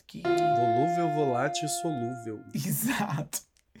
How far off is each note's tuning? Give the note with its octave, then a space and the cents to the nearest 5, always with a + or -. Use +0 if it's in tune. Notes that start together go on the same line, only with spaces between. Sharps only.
F4 -5